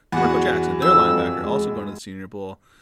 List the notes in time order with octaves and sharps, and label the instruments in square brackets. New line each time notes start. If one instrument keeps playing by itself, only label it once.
[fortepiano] E2 F#4 [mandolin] F#5
[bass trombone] F2 [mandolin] E6
[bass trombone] G#3